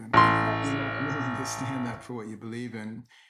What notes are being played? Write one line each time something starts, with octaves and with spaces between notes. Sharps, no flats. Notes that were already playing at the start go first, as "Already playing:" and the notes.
A1 C6